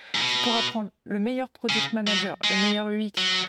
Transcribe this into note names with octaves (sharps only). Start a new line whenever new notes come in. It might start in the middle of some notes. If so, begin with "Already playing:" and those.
G#2
B2
C#3
F#3
G#3
F#3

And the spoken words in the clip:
tu pourras prendre le meilleur product manager, le meilleur UX,